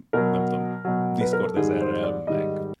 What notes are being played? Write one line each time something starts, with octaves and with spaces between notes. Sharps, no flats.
B2 F#3 A#4
B2 F#3
B4
A#4
A4
G#2 D#3 G3 G#4
C5
D5
G#2 D#3 G3 D#5